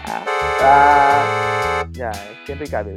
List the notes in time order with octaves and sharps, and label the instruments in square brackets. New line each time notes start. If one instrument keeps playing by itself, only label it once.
[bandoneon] G#4 A4 C5 D5 F#5